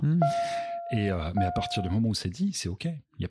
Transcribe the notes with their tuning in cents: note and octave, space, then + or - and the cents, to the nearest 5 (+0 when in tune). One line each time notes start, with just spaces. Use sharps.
F5 -35
F5 +25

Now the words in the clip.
Hmm. Et euh, mais à partir du moment où c'est dit, c'est ok, il n'y a